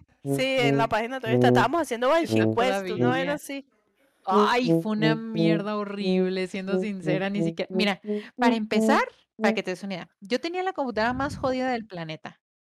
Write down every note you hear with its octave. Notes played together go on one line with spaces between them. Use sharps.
C#3
C#3
B2
A2
B2
G#3
E3
D#3
E3
F#3
F#3
D#3
E3
F#3
G#3
B3
A3
A3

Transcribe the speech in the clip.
Sí, en la página todavía está. Estábamos haciendo Banshee Quest, vez todavía. así. Ay, fue una mierda horrible, siendo sincera, ni siquiera. Mira, para empezar, para que te des una idea, yo tenía la computadora más jodida del planeta.